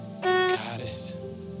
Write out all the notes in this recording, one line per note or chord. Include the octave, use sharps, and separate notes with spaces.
F#4